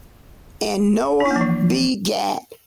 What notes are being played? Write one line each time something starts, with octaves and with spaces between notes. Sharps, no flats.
D4
E4
A#3
F3
E3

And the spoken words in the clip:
And Noah begat